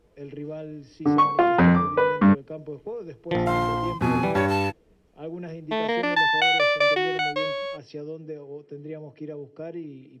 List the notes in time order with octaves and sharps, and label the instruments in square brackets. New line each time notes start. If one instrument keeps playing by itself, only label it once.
[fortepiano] D3
C#6
F4
F2
D6
B4
G2
[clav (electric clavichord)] A#1 F3
[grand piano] F5 [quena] C6
[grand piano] F2 B2 [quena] G#5
[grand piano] E3 [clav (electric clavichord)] G3
[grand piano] G2 [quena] C#5
[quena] A5
[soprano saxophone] A3
A#3
D4
A5
F#5
D5
D5
F#4
F#5
C#5